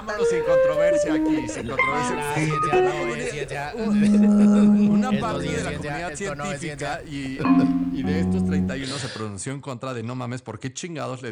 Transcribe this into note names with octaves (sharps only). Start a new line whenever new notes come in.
A#4
C5
D5
D#4
C6
B3
A4
D#3
D#6
F#4
F4
G#3
F2
F3 C4 C#4
F#2